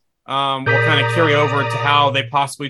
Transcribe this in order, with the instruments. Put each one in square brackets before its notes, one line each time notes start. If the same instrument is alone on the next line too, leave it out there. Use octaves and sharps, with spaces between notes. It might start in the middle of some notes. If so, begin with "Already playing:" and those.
[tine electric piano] A#2 [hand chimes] G#4 A#4 [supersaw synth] D5 A#5 D#6 [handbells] G6 B6